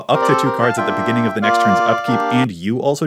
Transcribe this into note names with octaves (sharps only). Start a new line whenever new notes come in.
C4 G4 A#4
D5
A4 C5
A#4
F5 A5
A#3 D4 F4 E5 G5
A#3 F4 D5 F5
A#3 D4 G4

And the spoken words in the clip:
up to two cards at the beginning of the next turn's upkeep, and you also